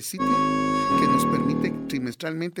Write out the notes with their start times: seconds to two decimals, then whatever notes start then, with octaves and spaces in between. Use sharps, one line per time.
0.19 G#1 C#5
0.89 D#1